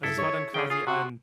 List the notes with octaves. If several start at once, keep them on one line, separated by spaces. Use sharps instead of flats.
E4 A4
C#5
C#3 G#4 G5
F4 G#4
C3 F#4